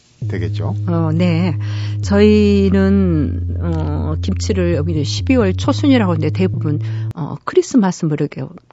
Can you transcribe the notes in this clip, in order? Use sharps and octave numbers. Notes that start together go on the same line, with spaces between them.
G#2
F2
F#2
G#2
F2
F#2
G#2
A2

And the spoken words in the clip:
되겠죠? 어, 네. 저희는 어, 김치를 여기 12월 초순이라고 하는데 대부분 어, 크리스마스 무렵에